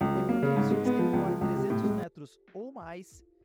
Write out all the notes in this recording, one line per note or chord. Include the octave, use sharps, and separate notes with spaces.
C#2
F#3
A#3
C#3
G#2
G#3
B3
F3
C#2
F3
C#2
C3
A2
G#3